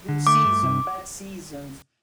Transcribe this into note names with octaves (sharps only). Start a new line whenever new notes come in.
D3
A3 D6
G2
C3